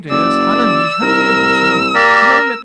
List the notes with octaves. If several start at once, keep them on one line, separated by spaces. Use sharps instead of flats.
F#1 D5 E6
C2 A#4
A#3 G4 A#4 D5